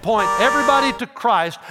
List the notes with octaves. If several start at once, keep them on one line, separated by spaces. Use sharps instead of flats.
G3 A#4 D5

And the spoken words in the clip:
point everybody to Christ.